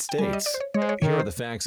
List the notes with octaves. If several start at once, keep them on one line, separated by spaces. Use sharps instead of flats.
G5
G3 G#5
D#5
D5
C5
C#5
G#3 C#5
C5
C#5
D#3 C#5
C5